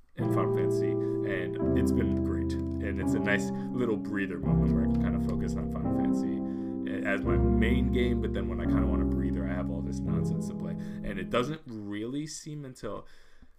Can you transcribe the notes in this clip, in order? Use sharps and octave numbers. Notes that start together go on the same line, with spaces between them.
A#2 F3 G#3 E4 G4
E2 C3 G3 C4 E4
C3 G3 C#4
C2 C3 E3 A#3
G#2 G3 C4 E4
C2 A#2 G3 A#3 F4
C2 C3 G3 C#4
G2 E3 G#3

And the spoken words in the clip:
and Final Fantasy, and it's been great. And it's a nice little breather moment where I can kind of focus on Final Fantasy as my main game, but then when I kind of want a breather, I have all this nonsense to play. And it doesn't really seem until.